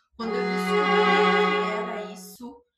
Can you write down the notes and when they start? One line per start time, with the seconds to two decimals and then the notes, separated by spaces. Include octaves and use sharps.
0.25 F#3 G#4